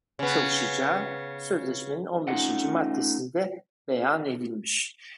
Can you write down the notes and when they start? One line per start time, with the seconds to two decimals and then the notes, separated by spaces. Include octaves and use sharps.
0.19 C#3 B3
2.28 A3 C#4 D#4 F4 D#5 F#5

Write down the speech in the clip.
çalışacağı sözleşmenin 15. maddesinde beyan edilmiş.